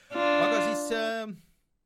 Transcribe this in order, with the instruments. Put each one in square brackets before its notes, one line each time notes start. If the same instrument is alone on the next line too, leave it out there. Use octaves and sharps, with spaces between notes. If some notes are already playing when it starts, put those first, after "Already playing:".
[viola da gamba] D4 F4